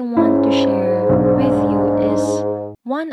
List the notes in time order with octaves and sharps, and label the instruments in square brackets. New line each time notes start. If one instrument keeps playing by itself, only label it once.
[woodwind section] G#2 [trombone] C#4 [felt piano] E4
[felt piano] B1 [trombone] D4